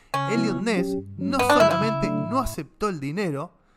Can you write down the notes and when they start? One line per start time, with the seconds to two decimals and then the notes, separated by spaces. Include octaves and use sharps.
0.14 C#3 C#4
0.35 F#3 B3 E4
0.56 F#3
0.77 C#4 G4
0.98 G2
1.19 F#3 C#4
1.39 G2 B3
1.50 D4
1.60 D3 F#3 E4
1.71 E4
1.82 C#3
2.02 F#3 A3 D4
2.22 A2